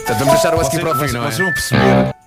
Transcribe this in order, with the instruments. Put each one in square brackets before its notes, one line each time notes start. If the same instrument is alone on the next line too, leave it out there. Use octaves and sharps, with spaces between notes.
[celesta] E5 F5 B5
E6
A6
[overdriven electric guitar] C2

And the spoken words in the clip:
Portanto, vamos deixar o Vocês, para o fim, não é? vocês vão perceber